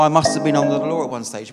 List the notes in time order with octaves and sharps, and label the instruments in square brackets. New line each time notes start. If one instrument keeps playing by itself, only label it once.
[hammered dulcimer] D#3 G#3 C4 D#4 [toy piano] E5
[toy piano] D5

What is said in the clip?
I must have been under the law at one stage.